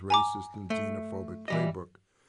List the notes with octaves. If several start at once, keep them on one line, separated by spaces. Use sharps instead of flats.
G#5 A#5 D6
A3
E3 G3 D#5